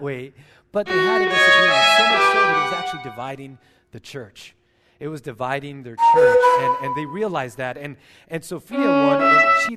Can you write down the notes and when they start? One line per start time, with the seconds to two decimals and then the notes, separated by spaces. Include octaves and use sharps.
0.87 F#4
1.30 C#5 D#5
1.70 E5 G#5
2.13 G4 B4
2.53 F#5
5.99 A#5
6.16 B4
6.43 B5
8.74 C#4
9.22 E5